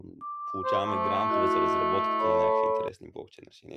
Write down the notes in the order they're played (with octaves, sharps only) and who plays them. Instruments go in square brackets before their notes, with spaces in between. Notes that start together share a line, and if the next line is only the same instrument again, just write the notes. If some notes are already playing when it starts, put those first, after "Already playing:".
[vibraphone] D6
[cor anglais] C5
A3
[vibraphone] E4 F#4 D#5
A4 C#5 B5